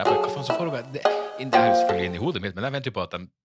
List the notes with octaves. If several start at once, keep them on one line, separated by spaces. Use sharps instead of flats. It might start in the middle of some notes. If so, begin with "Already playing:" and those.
F#3 G#4 A4
E4
G#4 D#5
F3 A#3 G5
A4